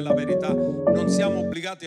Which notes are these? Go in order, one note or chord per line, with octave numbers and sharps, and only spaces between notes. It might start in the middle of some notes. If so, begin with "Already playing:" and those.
Already playing: D3
E2 D5
F#3 C#5
E2
C#5
D3
F#1 D5
F#2
F#1